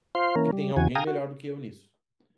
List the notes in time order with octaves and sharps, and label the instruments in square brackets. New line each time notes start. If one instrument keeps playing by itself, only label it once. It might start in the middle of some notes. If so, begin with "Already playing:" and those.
[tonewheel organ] F4 C5 F5 C6
E3 A#3 C#4 A#4
G3
E2 C#3 E3 F#4 G#5
F5 G5 G#5 A#5 D#6
F#4